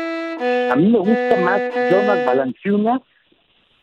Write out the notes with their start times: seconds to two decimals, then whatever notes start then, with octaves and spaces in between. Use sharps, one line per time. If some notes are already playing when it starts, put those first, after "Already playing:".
Already playing: E4
0.39 B3
1.06 B3
1.72 B3